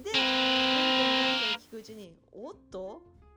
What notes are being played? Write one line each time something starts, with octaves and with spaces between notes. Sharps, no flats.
A#3 C4 B4